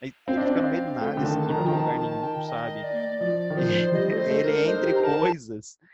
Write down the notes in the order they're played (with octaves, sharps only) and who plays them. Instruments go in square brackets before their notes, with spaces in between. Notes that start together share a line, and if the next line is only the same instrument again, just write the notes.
[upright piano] C4 [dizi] F5
[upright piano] D4 [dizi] D#5
[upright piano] C4 [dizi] D5
[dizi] D#5
F5
[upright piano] A3 [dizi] G5
[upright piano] D3
[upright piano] D#3 [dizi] A5
[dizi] A5
[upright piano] D#3 [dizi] A#5
[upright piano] F3
[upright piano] D#3 [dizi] G5
[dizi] A5
A5
G5
D#5
D5
[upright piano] F3 [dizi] D5
[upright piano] D#3
[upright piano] F3 [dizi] C5
[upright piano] G3 [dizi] D#5
[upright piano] A3
[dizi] C5
[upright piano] A3
[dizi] A#4
[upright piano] D4
[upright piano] D#4 [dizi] C5
[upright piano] G4
[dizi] A#5
[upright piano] A#4 [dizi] A5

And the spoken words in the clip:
ele fica no meio do nada, esquina com lugar nenhum, sabe? Uhum. E ele é entre coisas.